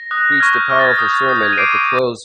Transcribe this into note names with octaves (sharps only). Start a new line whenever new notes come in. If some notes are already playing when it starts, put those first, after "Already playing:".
Already playing: A#6
D#6 F#6
C#6 F6 G#6
G6
C#6 F6
A6
G#6
D#6 G6
D#6 G6
G#6
D#7
D6 G6 C7 D7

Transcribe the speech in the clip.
preached a powerful sermon at the close